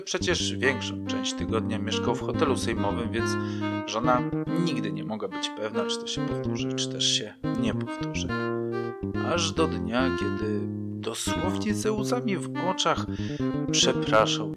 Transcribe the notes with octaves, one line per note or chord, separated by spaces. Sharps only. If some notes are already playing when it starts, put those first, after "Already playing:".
G2
F2
G2
D4
C4
F2
G2
A#3
C3
A#2
G#2 C4
G2
G2
F2
G2 D#4
F2
G2
G#2 F4
D#4
D#3 D4
D3
D#3
D#3
D#3 C4
D4
A#3
D3 C4
C3
A#2
C3
D#3 C4
C3
G#2
A#2
D#4
D#3
F2
C3
A#2 F4
G4
G2
G#2 F4
G2
F2 G4
F2 F4
G2
G#2
G2 D#4
F2
G2
G#2
C3
C3
D4
G#2
G2
G#2
D3
C3 C4
D3
D#3
F3 A#3
D#3
D3
D#3